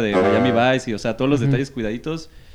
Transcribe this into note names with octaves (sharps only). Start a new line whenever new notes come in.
F#2
G2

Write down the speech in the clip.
de Miami Vice y, o sea, todos los detalles cuidaditos.